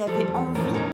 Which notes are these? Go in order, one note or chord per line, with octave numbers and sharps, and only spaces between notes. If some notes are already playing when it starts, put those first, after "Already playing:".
F3 G3 A4
E2
F#2 A2 F3 C#4 D#4 A#4
C#4 D#4 A#4 A5 A#5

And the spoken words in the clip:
avez envie